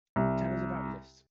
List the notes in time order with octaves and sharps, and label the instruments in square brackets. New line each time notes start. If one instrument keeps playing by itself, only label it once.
[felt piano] C2